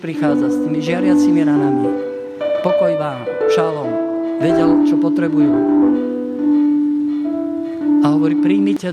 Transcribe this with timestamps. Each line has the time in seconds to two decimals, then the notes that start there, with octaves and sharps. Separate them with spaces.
0.14 D4
0.27 B3
0.41 B3
0.87 B3
0.99 D4
1.56 G4
1.84 B4
2.41 D5
2.55 D5
2.69 D5
3.26 B4
3.41 A4
3.84 E4
4.40 E4
4.49 G4
4.58 D4
5.25 D4
5.40 E4
5.53 G4
5.68 D4
5.82 B3
6.39 D4
7.24 E4
7.81 D4
8.38 D4